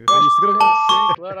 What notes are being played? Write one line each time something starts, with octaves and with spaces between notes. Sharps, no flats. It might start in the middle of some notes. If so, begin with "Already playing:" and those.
D6
A5
C#6